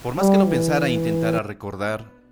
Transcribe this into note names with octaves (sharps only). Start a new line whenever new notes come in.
G3
E3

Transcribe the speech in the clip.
Por más que lo pensara e intentara recordar,